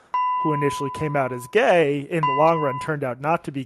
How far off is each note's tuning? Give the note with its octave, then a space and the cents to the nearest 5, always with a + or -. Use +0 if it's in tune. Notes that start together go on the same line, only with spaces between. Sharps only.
B5 +20
B5 +25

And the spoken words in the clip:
who initially came out as gay in the long run turned out not to be